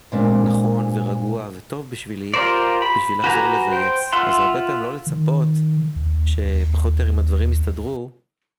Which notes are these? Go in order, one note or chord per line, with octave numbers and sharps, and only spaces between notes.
A#2 G#3 C4 D4
F4 G4 A#4 C5 D5
B5
F#4 G4 B4 G#5 A#5
C5 G5
F4 E5 F#5 C6
D#3
D#2
D#2